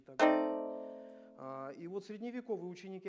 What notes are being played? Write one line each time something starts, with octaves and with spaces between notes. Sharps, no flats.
A3 C4 D#4 D5